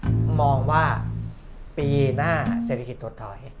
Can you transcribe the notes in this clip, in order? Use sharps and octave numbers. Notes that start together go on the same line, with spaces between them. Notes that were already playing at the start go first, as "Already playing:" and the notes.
A1 D#2
E2 A2
A#3